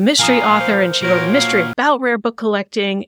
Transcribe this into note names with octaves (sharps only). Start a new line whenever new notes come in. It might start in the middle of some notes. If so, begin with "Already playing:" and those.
A#2 F3 F5 G#5 A#5 D#6
C5
A#2 F3 F#4 A#4 C#5 D7
F5